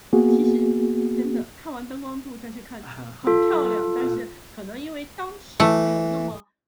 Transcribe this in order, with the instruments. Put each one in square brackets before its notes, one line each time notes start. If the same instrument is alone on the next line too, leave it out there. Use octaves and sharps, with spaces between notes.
[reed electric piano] A#3 B3 F#4 G#4
[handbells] F4 A4
[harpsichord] E3 [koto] A3